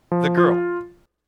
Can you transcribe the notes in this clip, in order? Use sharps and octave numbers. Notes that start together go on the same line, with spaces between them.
F3
F4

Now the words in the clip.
the girl.